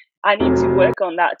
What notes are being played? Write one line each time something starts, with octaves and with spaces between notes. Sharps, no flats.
F1 F2 C3 F#3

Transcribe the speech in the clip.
I need to work on that.